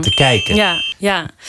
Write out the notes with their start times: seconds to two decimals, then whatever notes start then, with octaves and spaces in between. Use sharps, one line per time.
0.05 G7
0.12 E7
0.19 F7
0.26 E7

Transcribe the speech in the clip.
te kijken. Ja, ja.